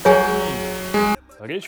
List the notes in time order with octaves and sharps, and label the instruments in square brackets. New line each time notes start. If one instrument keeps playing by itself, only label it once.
[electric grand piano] F#3 [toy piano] G#4 C#5 G#5
[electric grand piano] G#3